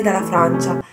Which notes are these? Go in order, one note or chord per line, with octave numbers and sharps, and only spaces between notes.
A3
E3
C3
C#4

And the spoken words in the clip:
dalla Francia,